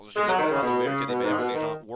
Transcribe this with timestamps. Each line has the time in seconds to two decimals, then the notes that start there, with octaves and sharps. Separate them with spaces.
0.17 G#3
0.27 F#3
0.39 D#3
0.50 C#3
0.62 B2
0.85 C#3
1.08 B2
1.22 G#2
1.38 B2
1.54 D#3